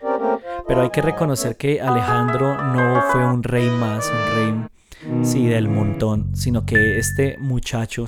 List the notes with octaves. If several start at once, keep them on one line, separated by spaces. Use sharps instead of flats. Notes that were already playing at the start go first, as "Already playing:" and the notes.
C4 C#4 G4 A#4 D5
A3 A#3 C4 C#4 G4 A#4
F4 C5
E4 F4 A4 D#5
G#2 F#3 D#5 G#5
A3 B3 C#4 C#5 E5
B3
G#4
E5
D5
C5
C#4
B4
E4 B4 D#5
D#3 A3 D5
B2 D#3
C#3 E3
F#1
A6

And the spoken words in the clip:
Pero hay que reconocer que Alejandro no fue un rey más, un rey sí, del montón, sino que este muchacho,